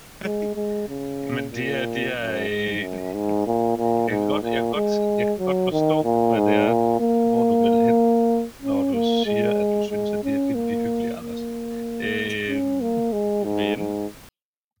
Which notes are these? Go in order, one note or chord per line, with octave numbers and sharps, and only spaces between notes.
G#3
G#3
C#3
A#2
F#2
G#2
F#2
G#2
A#2
A#2
G#2
A#2
G#3
F#3
D#3
A#2
G#2
A#2
A#3
C#4
A#3
G#3
G#3
C#4
A#3
A#3
C#4
A#3
G#3
G#2
G#2